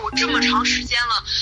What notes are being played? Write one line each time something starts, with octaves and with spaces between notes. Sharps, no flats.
C4
A#4
D4
B3